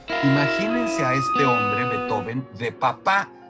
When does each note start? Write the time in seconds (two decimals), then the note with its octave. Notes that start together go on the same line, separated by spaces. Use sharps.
0.10 E4 A#4 F5
0.70 D#6
1.36 B3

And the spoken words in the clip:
Imagínense a este hombre, Beethoven, de papá